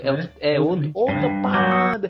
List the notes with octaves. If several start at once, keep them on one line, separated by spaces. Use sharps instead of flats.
G2
F#3 D6 G6
D#6 E6 C#7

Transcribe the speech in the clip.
É, outro- é É outro outro- ritmo, outra né? parada.